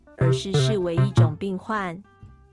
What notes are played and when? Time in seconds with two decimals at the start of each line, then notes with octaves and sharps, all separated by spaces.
0.21 C3
0.54 D3
0.59 C3
0.97 C3
1.17 A#2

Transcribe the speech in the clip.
而是视为一种病患。